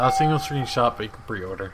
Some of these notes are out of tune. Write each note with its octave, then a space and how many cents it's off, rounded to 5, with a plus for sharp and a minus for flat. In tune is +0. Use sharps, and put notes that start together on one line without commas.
G5 -30
G5 +45